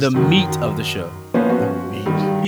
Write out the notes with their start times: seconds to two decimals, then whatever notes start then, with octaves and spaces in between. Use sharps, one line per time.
0.14 F#2 D#3 F#3
1.34 F3 A#3 B3 C#4 B4 C5
1.50 F#4
2.06 G2 D#3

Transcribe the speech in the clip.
The meat of the show. The meat.